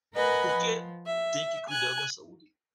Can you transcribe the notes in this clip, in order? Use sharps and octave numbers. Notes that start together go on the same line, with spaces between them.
A#4 B4 D#5 F#5 G#5 B5
F3
E5
G#5 F#6 G#6